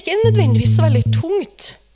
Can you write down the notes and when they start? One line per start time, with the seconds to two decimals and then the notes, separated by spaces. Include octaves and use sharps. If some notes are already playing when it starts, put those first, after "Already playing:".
0.24 A2
0.65 A2
1.06 A2